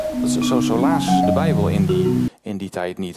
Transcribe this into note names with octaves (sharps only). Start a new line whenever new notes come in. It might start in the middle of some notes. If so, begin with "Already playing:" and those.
Already playing: D#5
B3 D#4
C#3
B3 D#4
C#3
F#3 C#4
C#3 G#5
F#3 C#4 F#5
F#2 D#5
D#3 F#3
F#2
D#3 F#3
B2 F#4
B3 D#4 F#4